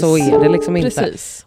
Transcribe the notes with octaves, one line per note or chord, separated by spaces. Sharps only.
G5
D4
A4
G#4
A4